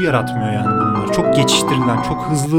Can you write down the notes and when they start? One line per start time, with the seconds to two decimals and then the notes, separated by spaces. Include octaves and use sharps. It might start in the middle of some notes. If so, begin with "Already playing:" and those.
Already playing: F#6
0.08 B2
0.22 F#3
0.37 B2
0.52 B2
0.65 A2 E6
0.80 A2 D#6
0.94 G3 C6
1.09 A2 D#5
1.24 C3 E5
1.38 G3 B5
1.52 E3 C6
1.67 C3 C6
1.82 B2 C6
1.90 B5
1.96 F#3 C6
2.11 F#3
2.25 F#3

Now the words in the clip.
yaratmıyor yani bunlar. Çok geçiştirilen, çok hızlı